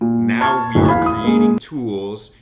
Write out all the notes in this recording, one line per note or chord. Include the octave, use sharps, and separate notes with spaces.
A#2
A5 C#6 F6 G#6
F#1 D2 A2 D#4 F#4
E2 F5 B5
D#6
G#3 A#3